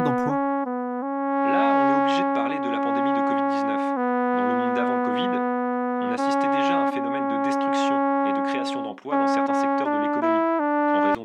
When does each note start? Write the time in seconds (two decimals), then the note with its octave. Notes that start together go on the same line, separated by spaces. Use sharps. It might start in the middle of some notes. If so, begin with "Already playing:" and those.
Already playing: B3
0.30 C#4
0.66 B3
1.03 C#4
2.50 C#4
3.97 B3
6.18 C#4
6.92 C#4
9.12 C#4
9.48 C#4
9.86 D4
10.22 E4
10.59 D4